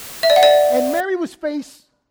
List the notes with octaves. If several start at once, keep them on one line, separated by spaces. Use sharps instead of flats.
E5
D5
F#5
D5